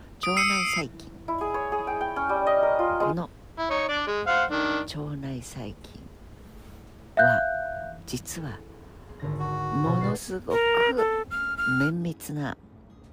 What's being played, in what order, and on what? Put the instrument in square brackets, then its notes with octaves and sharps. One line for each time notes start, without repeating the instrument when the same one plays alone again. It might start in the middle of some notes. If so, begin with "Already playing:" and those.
[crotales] D#6 D7
E6 C7 C#7 D#7
[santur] E4
G#4
C#5
G#4
G5
G5
C#4
G3
D#5
A#4
F4
G#3
[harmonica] E4
D#4 C#5
D4 D5
G#3
C5 F5 F#5
D#3 D4
[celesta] E5 F5 F#6 G6
[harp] G#1 D3 A#6
[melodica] F#4
[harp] D#1 B2
D5 F#6 C7
[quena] A#4
A4
F6
F6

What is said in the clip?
腸内細菌。この腸内細菌は実はものすごく綿密な